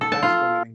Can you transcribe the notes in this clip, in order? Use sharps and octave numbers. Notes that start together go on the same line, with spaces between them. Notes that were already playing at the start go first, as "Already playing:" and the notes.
A4
A5
F4